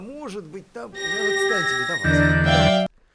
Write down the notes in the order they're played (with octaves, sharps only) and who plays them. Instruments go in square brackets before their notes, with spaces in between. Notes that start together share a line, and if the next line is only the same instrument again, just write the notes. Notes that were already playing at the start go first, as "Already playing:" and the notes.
[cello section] G4 [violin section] A#6
[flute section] E6 G#6
[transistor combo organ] E2 D3 [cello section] D4 A#4 D5 [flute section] D#5 G6
[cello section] F#3 F5 [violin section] D5 E5 G5